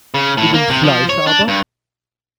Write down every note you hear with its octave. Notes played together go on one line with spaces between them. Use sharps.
C#3
A2
A#3
C3
F3
C#5
D4
G2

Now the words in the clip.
Mit dem Fleisch aber